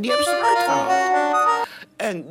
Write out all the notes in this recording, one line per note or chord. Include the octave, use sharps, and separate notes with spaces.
D5
F4
A#4
F4
C#4
F#4
D4
D#6
A#4